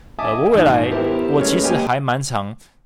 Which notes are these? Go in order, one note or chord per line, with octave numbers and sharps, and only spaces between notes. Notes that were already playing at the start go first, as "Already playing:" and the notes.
D#5 E5 G#5 A5 D6 D#6
D#2 G#2 D#3
B3 E4 G4 A#4 C5
F#2 G#3 A3 B4 C#5 F6
A#3 G4 D#5 G5 G#5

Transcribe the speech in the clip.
呃，我未来我其实还蛮常